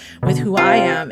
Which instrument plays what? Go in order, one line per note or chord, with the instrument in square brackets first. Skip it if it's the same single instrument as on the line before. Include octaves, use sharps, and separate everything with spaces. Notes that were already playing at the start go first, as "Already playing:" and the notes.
[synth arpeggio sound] B2 D3
[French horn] C3 [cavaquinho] F4 [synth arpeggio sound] F5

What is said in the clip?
with who I am.